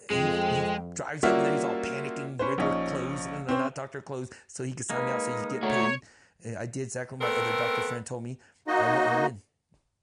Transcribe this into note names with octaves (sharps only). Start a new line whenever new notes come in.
F2 G#3 G#4 G5
G3 A#3 C#4 F4 F#4 E5
C#4 B4 C5
A#1 C#4 D#4
C4 C#4 C5
G#3 A#3 D#4 B4 D#6
A3 F#4 C#5 A#5
A3 B3 C4 A4 A#4
A#3 D#4 F#4 D#5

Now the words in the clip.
He, he drives up in there. He's all panicking, regular clothes, you know, not doctor clothes, so he could sign me out so he could get paid. And I did exactly what my other doctor friend told me. I went home and